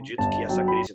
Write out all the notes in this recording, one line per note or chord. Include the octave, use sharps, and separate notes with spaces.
G1 A5
F#3 G5
B5